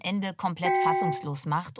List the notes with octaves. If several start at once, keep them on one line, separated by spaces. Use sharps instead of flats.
F#4 G5 B6 C#7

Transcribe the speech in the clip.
Ende komplett fassungslos macht.